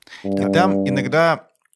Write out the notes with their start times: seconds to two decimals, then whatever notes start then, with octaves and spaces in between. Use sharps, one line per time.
0.25 G2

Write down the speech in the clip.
И там иногда